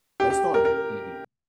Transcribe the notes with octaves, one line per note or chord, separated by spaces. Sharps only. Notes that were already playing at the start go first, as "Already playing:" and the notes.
G4
G4
A#4
A#4